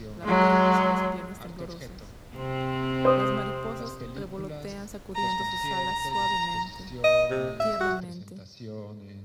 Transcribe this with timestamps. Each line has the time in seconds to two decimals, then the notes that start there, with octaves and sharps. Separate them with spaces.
0.24 F#3 G#3
2.36 C3 C4
3.05 C5 D#6
5.15 A#5
6.13 A#5
7.04 D#5
7.30 C3
7.60 E5
7.80 F#4